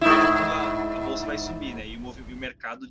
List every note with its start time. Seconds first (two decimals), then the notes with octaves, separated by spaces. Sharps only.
0.01 G#2 D#4 E4